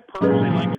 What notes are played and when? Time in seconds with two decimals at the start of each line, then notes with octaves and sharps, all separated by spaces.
0.21 G#2 F#3 C#4 G#4 B4
0.30 A#2
0.41 C#3
0.50 F3